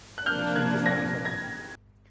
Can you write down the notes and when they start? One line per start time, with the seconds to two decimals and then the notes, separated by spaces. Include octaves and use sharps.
0.18 F#6
0.26 C3 F3 A#3 D4 F6 G6
0.56 F#6 G#6
0.86 G#6 A#6
1.25 G#6 A#6